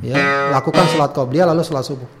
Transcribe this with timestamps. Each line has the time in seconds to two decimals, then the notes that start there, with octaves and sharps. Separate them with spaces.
0.14 C#3
0.74 D#3 B3 D#4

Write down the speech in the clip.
ya lakukan sholat qobliyah lalu sholat subuh.